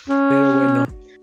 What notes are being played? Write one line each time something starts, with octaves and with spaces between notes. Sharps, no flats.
C#4